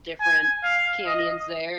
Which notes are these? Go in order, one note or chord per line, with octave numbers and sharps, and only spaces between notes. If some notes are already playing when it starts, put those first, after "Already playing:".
G#5
F5
D#5